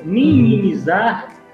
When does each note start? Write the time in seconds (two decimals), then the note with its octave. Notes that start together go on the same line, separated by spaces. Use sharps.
0.24 F#3
0.31 G#2
0.39 C3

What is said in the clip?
minimizar